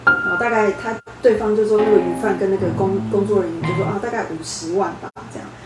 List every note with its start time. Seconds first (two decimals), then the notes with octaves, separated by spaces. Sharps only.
0.07 F6
1.78 C4 F4 G4 C#5 D#5 G#5
2.59 G#2 B2 E3
2.87 A2
3.61 A#2 D#3 E3 F#4 C6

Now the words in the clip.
然后大概他对方就说那个鱼贩跟那个工工作人员就说啊大概五十万吧这样，